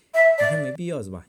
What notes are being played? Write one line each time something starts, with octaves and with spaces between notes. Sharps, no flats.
E5
D5